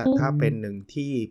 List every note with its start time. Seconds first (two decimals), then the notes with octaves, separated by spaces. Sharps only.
0.06 C4
0.12 C#4
0.19 D3